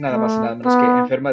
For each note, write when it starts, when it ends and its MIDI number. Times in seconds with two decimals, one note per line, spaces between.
0.12 0.47 57
0.65 1.04 59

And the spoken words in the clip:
nada más y nada menos que Enferma